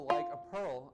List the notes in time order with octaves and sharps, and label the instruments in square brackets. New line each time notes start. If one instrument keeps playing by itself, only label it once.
[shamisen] F4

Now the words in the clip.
like a pearl